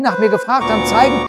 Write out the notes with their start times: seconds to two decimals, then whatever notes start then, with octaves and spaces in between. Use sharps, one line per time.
0.08 B4 C5
0.60 D2 A#2 B3 A#5 C#6 D6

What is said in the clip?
nach mir gefragt haben, zeigen,